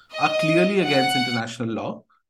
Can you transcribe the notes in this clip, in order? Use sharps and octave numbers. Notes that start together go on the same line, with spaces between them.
D#5
F#5